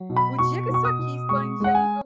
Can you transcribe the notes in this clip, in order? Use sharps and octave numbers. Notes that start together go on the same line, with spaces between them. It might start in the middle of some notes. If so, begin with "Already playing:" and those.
Already playing: F#3
B2
B5
B2 C#6
B2 C#6
D#6
B2
G#3 C#6
G#3 F#5
G#5